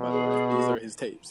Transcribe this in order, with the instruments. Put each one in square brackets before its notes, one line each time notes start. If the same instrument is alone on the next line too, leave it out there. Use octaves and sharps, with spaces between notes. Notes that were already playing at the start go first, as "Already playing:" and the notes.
Already playing: [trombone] B2
[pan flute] G#4
G#4
F#4